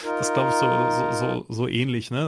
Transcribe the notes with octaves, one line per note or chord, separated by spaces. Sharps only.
D#4 F4 A#4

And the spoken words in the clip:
Das glaube ich so, so, so, so ähnlich, ne?